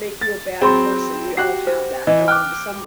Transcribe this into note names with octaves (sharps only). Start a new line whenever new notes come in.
A6
F#3 C4 G#4 B5 C6
F#4 G4 F#6 C7
C5
E3 D#5
G5 D6 F6 F#6